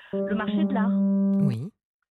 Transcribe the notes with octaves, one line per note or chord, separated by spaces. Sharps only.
G3
G#3
G3